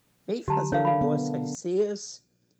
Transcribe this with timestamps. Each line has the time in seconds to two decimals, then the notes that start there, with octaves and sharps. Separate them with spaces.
0.48 D3 F#3 G4 A5 A#5
0.72 D4 A4 A#4 C#5 F5
0.85 F5 B5
1.01 B3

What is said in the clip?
Vem fazendo boas série Cs,